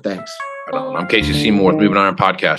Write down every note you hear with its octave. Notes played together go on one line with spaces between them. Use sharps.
E5
C#5
C4
F5
D2
D3
D#3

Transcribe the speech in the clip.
Thanks. Right on. I'm Casey Seymour with Moving Iron Podcast.